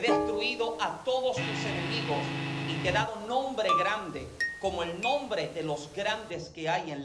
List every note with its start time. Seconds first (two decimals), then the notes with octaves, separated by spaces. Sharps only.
0.08 D#4 G#4 D5 G#5 A5
1.37 C#3 E3
3.69 D6
4.40 A#6
5.03 D#7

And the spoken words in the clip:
destruido a todos tus enemigos y te he dado nombre grande como el nombre de los grandes que hay en